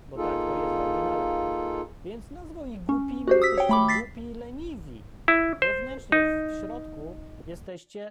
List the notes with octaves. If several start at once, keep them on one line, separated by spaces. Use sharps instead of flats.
A#3 D#4 F4 G#4 A4
C#4
F#4 G4 C5
D#6 E6 B6
C#5 G5
A3 B5 D6
A6 B6 C7
E4
C5
D#4